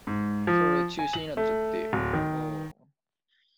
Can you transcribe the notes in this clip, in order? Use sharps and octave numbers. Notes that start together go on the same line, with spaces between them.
G#2
F3
G#5
F#7
A3
D1
D#3